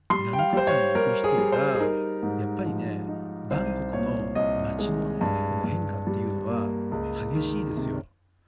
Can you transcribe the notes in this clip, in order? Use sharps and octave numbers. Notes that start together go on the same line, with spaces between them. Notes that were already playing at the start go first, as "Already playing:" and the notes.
G3 C6
G5
F5
G3 C5
C#5
G3 A#4
G#4
G3
C5
G#4
D#4 A#4
G#2
F3
D#4
C2 C5
A#2 C#5
C2 D#5
G#3
G2
G2
G3
A#3
C#2
D#3
C3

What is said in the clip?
7日間行く人が やっぱりねバンコクの街のねこの変化っていうのは激しいですよ。